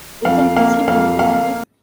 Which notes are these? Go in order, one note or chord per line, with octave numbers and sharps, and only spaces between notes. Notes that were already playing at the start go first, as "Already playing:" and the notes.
F2 F5
A#3 F5
F2 F5
A#3 F5